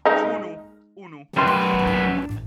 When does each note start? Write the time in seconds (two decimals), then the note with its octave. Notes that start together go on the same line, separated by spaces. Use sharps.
0.05 G#3 D#4
1.37 F#2 G3 B4 C6